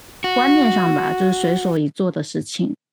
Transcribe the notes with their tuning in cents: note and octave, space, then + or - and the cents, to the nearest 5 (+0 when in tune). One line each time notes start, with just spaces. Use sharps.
F#4 -10